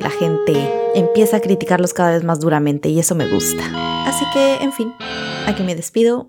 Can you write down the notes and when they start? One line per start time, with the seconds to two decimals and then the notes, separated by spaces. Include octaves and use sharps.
0.02 G#4
0.54 A#3
3.20 E2 G#4
3.74 F5 B5 C6
5.01 D2 A3 C4 F#5 G6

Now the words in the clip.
la gente empieza a criticarlos cada vez más duramente y eso me gusta. Así que, en fin, aquí me despido.